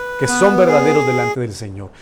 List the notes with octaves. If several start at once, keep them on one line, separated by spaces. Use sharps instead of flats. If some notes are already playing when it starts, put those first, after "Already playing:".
Already playing: B4
B3
G#4